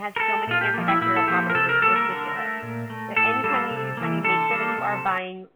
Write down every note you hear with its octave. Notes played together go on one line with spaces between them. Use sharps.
A#4
A3 A4
A#2 F4
G4
F3 A#3
E4
A#2 E4
A4
F3 A#3 G4
A#4
C3 A4
A#4
G3 A#3 A4
A#4
D3
A3
A#2
A3
A2 A4
G3 A#3 A4
C3
E3 A#3
D3 A4
G3 A#3
C3